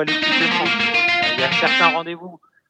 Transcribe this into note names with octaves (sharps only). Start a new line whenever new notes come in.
D#4
D#4
C4
A#3
F3
A#3
A#3
F4
F4
D#4
F3
A#3
C4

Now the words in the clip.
l'équipe de France. Il y a certains rendez-vous